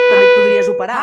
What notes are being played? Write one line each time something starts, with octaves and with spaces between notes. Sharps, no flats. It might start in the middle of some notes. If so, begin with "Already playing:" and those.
Already playing: B4